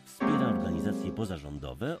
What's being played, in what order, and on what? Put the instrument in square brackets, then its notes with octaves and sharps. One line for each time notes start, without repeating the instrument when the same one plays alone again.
[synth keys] F#3 G#3 A#3 C4 G4 C#5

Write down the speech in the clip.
wspiera organizacje pozarządowe